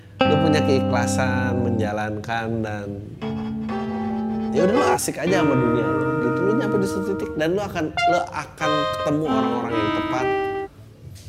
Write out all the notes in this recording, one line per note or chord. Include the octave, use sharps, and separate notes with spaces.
G2 C4
C#3 A3
A#2 G4
B4 C#5
F#4 G#4 B4
C3 D4 D#4 A#4
F5
C5 D#5
A3 C4
D#4 E4
G4